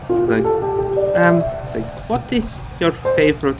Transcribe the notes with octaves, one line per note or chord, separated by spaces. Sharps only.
F4
G4
A4
G4
G4
D5
D5
E5
C5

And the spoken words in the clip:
he's like, um, what is your favorite